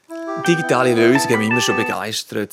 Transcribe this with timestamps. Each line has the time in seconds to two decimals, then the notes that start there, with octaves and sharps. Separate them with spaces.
0.09 E4
0.27 G4
0.45 B3 G5
0.62 E4
0.80 B3
0.97 E4
1.15 B3 A5
1.33 G4 B5
1.51 G4 A5
1.68 B3 A5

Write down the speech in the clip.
digitale Lösungen haben mich immer schon begeistert.